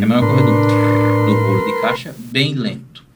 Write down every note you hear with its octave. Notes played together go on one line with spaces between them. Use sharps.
A2 D4 A#4 B4 C6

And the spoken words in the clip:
É a mesma coisa do, do rolo de caixa, bem lento.